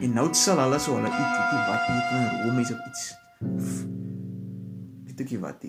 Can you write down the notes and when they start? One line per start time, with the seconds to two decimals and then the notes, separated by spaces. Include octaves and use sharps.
0.13 B3
1.10 F5
3.41 A2 C3 F#3 A3 C4